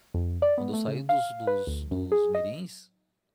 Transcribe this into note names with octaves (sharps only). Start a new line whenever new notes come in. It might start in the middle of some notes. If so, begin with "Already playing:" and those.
F2
D5
B3
A3
C#3
F5
B4
D2
F#2
G#4
D#5